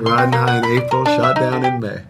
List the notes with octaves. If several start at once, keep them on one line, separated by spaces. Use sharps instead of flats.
C6
C4
A#3
F#5
B5
D5
A#4
D4
E5
D#4
D3
G4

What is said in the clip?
Riding high in April, shot down in May.